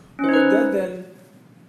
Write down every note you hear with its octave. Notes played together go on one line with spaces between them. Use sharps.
C#4 D#4 B4 C5